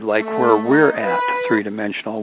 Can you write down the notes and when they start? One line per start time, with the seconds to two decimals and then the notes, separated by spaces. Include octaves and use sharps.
0.18 A3
0.66 D#4
1.01 B4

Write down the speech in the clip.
like where we're at, three-dimensional.